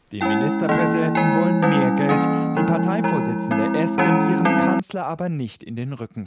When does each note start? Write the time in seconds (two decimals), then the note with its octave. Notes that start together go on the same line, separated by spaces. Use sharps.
0.21 G#3 C#4 E4 G5
0.69 E3 A#3 E4
1.15 G#3 E4 G#5
1.62 G3 C#4 E4
2.09 E3 A#3 C#4 G#5
2.56 F3 G#3 E4
3.04 F3 G#3 E4 A#5
3.51 G#3 C4 E4
3.98 E3 G#3 C#4 E4 A#5
4.45 G3 C4 E4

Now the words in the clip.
Die Ministerpräsidenten wollen mehr Geld, die Parteivorsitzende Esken ihrem Kanzler aber nicht in den Rücken